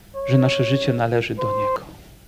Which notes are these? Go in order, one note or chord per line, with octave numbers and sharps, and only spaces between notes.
C#5
C5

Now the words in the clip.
że nasze życie należy do Niego.